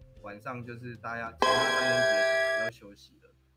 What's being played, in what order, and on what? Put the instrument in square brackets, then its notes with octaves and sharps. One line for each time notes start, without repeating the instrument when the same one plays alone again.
[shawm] G4 [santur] A#4 E5 [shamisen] C5 [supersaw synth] G#6